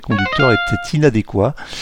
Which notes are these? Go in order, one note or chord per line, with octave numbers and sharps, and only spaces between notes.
C#5
F#5
C5
D#5
F5